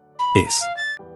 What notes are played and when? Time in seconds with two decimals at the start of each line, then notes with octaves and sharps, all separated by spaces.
0.19 B5
0.46 A#5
0.61 F5
0.76 A6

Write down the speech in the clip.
Es